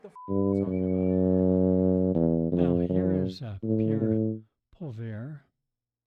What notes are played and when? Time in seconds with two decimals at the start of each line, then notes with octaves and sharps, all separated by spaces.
0.29 G2
0.66 F#2
2.15 E2
2.52 F2
2.89 F#2
3.63 A2
4.01 A2